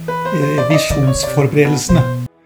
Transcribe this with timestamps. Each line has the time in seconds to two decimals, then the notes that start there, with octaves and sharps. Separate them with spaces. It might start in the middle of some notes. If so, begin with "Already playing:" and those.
Already playing: E3
0.08 B4
0.25 C5
0.42 C5
0.58 D5
0.70 D5
0.74 D#5
0.90 D#3 D5
1.03 C#3 C#5
1.15 D3
1.23 C3 D5
1.40 B2
1.52 A#2
1.64 B2
1.89 B2 C5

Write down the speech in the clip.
i visjonsforberedelsene.